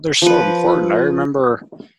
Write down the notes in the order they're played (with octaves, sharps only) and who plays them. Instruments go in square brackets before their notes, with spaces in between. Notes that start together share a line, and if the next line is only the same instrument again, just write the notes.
[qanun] F3 B4